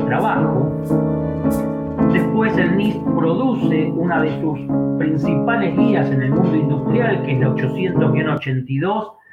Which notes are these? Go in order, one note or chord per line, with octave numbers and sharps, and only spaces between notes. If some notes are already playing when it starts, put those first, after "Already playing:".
Already playing: D#3 A3 C#4
D#3 A3 C#4
D#3 A3 C#4
D#3 A3 C#4
C#3 E3 A3 C4
C#3 E3 A3 C4
C#3 E3 A3 C4
C#3 E3 A3 C4
C#3 G#3 C#4
C#3 G#3 C#4
C#3 G#3 C#4
C#3 G#3 C#4
C3 D#3 A3
C3 D#3 A3
C3 D#3 A3
C3 D#3 A3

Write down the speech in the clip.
trabajo. Después el NIST produce una de sus principales guías en el mundo industrial, que es la 800-82,